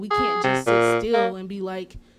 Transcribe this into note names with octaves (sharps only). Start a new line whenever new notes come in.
G#4
C3
A#2
A#3